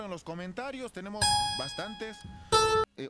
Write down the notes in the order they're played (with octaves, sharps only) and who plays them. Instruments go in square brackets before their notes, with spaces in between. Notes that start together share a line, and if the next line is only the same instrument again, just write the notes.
[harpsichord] G#5
A4